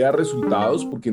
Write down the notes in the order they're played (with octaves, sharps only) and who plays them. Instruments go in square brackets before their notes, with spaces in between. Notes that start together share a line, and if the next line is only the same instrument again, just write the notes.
[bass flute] G#4
[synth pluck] G3 D4
A#4
[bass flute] C4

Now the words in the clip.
dar resultados, porque